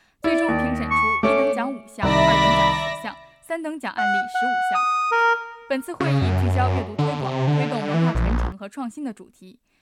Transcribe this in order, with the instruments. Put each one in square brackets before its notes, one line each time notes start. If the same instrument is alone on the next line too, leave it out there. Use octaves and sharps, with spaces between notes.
[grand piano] E4 [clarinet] D5
[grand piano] D#2
[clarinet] C#6
[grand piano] A3 C#4 [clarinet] D6
[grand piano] C2 D#3 [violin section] D5 E5 A#6 [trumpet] B5
[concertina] F#5
F#5
D#6
A#4
[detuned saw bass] C#3
F#2
D3
C3
D3
E3
A#1